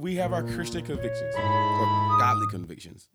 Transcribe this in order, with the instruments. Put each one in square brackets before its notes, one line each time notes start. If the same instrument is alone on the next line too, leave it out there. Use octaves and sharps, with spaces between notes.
[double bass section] A#2
[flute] C#5
[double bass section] G#2 [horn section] E4 A4 B5
[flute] D#6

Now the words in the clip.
We have our Christian convictions or godly convictions.